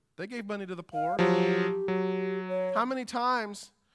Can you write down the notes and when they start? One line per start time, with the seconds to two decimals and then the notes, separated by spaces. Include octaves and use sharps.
0.93 F5
1.19 F3 F#3 G4
1.88 F#3
2.49 C#5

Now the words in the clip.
They gave money to the poor. How many times